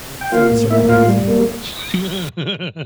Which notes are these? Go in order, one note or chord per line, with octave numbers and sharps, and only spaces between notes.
G5
A#3 F4 F5
A2
A#3 E4 E5
A2 F4 F5
G3
A#3